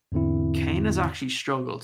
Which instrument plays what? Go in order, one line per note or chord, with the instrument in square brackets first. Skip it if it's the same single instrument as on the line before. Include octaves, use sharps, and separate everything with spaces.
[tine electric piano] E2 G#2 D3 C4 E4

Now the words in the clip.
Kane has actually struggled.